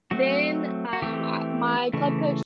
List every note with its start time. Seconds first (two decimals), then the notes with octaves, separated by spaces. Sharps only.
0.11 F#3 A3 C4 F#4
0.93 F#4
1.02 E3 A3 C4 G4
1.93 C#3 E3 A3